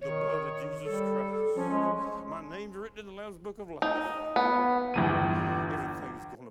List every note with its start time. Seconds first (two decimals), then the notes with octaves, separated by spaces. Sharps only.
0.01 D#3 C#5
0.84 G3 A4
1.56 F3 C#4
1.70 G#3
3.82 D#4
4.36 B3
4.94 G1 E2 D#7